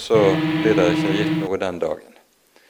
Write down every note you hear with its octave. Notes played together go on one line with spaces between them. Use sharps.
D#3 E3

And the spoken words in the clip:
så blir det ikke gitt noe den dagen.